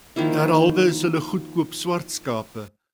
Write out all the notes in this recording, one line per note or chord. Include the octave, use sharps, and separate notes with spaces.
D#3 F3 A#3 E4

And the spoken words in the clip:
Daarhalwe is hulle goedkoop swart skape.